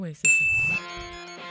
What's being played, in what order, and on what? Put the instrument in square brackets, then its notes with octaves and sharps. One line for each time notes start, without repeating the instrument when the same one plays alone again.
[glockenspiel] E7